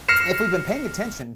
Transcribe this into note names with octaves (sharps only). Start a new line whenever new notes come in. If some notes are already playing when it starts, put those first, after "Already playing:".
F6 A#6 C7 C#7 E7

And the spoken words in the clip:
if we've been paying attention